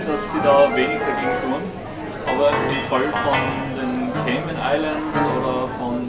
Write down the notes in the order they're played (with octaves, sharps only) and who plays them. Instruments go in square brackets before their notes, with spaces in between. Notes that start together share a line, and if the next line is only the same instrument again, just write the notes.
[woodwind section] G#3 G#4 D#5
C4 D#4 G5
A4 F5
F2 A#2 E4 G#4 D#5 G#5
E2 C3 E3 C#5 F#5
[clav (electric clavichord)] G2 E4
G1 C3 A3 F#4
D#5 E5 G#5
A#3
G#2 A#3
F2 G#2 C3 D4 A4 B4
[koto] D#3 F#3 A3
A2 D3 A#3 D#4 A4 G5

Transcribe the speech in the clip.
dass sie da wenig dagegen tun. Aber im Fall von den Cayman Islands oder von,